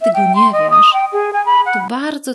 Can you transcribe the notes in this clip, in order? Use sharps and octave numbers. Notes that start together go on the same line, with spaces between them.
E5
G5
C6
D#5
D#6
G5
G#4
G#5
B5
F#5